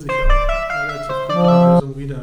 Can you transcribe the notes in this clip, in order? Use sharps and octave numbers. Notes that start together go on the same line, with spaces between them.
C5
D5
E5
F5
E5
C5
F3 D5
D5
E5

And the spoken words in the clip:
sich ja auch relativ gut in der Lösung wieder.